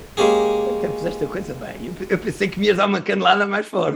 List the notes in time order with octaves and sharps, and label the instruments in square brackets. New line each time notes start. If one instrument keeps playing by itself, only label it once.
[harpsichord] G#3 A#3 C#4 G4 G#4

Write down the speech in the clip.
Até puseste a coisa bem. Eu, eu, pensei que me ias dar uma canelada mais forte.